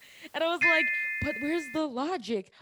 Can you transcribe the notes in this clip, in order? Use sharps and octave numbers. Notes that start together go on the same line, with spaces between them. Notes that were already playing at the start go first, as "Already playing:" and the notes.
A6 C7 D#7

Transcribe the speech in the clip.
and I was like, but where's the logic?